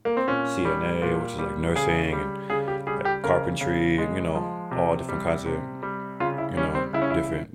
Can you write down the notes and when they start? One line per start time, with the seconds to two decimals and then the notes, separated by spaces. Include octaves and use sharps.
0.05 A#3
0.17 C4
0.28 A#2 C#4
0.65 G3
1.02 A#2
1.38 G3
1.75 C#3 G#4
2.13 G3
2.50 C#3 G#4
2.68 G4
2.87 G3 G#4
3.05 G4
3.24 C#3 A#4
3.61 C#3
3.98 G#3
4.35 F3
4.71 C3
5.09 G3
5.46 C3
5.83 G3
6.20 C#3 F4
6.38 E4
6.57 G3 C#4
6.75 C4
6.93 C#3 E4
7.02 C#4
7.10 E4